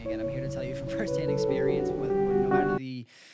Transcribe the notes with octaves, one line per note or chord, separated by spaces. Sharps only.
E4 C#5
C#3
F#3
C#4
E4 C#5
C#3 B4
F#3 A4
C#4 G4
D4 F#4
F#4
D3 G4
G3 G4
B3 F#4
D4 F#4